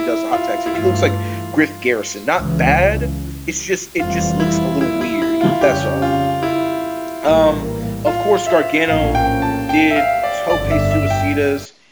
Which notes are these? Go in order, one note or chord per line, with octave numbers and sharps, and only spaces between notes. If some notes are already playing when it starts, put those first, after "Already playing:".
Already playing: E4
F4
E4
G2 E3 A3 F4
C#2 C#3 E3
F1 F2 E3 G3 F4
E4
E4
E4
E4
F4
F2 C#3 G3 C#4 G4
F4
E4
A#1 A2 E3 G3 A#3
F4
E5
A#1 A2 F3 A#3 C#4 F5
G5
A5
G5
E5
F5
D5
G1 F2 D3 D5
E5
E5
G5